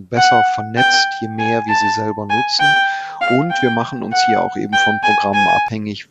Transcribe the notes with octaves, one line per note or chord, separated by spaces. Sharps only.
F#5
G5
G#5
A5
G#5
G5
F5
G5
F#5
G5
G#5
G#5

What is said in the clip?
besser vernetzt, je mehr wir sie selber nutzen. Und wir machen uns hier auch eben von Programmen abhängig,